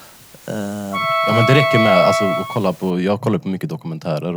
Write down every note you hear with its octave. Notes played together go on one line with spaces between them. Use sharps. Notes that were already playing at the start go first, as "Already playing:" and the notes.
E5 C#6